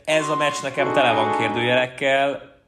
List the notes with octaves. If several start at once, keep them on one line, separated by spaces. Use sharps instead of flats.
F#4 C6
D4 D#4 F#4 G#4 A4 B4